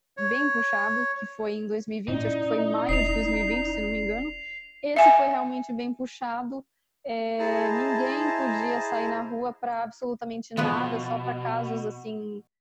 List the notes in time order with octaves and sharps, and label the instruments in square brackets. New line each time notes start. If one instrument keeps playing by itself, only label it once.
[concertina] C#5
[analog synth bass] A#2 [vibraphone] C#4 E4 D5 [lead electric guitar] D#4
[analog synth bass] F1 [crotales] C7 F7
[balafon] E5 G#5
[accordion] E4 G#4 C5 D#5 A5 A#5
[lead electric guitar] B2 [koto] F3 B3 B4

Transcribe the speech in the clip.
bem puxado, que foi em 2020, acho que foi em maio de 2020, se não me engano. Esse foi realmente bem puxado é, ninguém podia sair na rua para absolutamente nada, só para casos assim